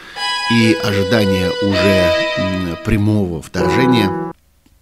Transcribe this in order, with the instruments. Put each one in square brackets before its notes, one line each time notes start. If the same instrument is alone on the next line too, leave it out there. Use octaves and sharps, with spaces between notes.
[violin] G#5 B5
B4
E4 D#5
[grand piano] E3 F#3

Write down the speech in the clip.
и ожидания уже м, прямого вторжения